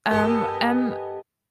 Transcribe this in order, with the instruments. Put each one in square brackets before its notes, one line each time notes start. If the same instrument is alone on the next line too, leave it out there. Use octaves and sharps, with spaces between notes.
[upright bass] G2 D#4 [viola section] B3 D#5 G#5 [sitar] G4 A4 [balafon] A#4